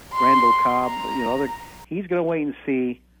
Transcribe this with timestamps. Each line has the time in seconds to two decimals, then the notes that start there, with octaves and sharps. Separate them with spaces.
0.13 C6
0.86 A#5